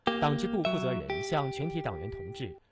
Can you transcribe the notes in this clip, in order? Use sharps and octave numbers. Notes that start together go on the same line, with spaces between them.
A#3 G4
F#3 E5
G4